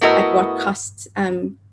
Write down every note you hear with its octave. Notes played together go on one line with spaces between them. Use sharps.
A3 B3 E4 F#4 A#4 D#5